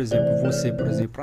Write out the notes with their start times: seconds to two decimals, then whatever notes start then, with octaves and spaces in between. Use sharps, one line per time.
0.11 C3 E3 A3 C5 D5
0.45 B4 C#5
0.78 C3 E3 A3 C5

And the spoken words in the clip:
exemplo, você, por exemplo,